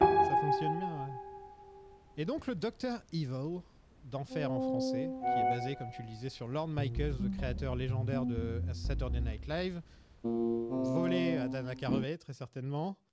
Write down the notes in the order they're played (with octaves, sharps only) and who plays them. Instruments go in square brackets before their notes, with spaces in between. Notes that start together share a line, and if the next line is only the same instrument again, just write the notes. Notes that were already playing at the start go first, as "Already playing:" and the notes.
[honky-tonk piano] G4 G#5
[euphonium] C4
[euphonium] B2 [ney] F#5
[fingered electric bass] A#2
A#1
G3
D1
A2
B3
F2
G#1
C2
[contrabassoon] A#2
C3
D1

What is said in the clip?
casting. Ça fonctionne bien, ouais. Et donc, le Docteur Evil, d'enfer en français, qui est basé, comme tu le disais, sur Lorne Michaels, le créateur légendaire de Saturday Night Live, volé à Dana Carvey, très certainement.